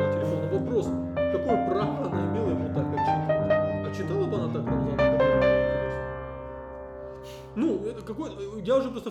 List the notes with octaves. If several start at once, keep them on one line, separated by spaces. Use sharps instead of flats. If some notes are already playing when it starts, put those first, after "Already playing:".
Already playing: G2 C5
D#3
F2
F2
F2 D5
F2 F5
D3
G2
F2
D3
A5
D#3 G5
D#5
G2
D#5
G2
D#3
A#2
C2
C2 D5
C5
C2
D5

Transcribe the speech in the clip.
на телефон, но вопрос, какое право она имела ему так отчитывать? Отчитала бы она так Рамзана Кадырова, мне интересно. Ну, это какой, я уже просто